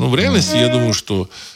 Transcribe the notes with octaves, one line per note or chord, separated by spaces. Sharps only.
F#2
D#4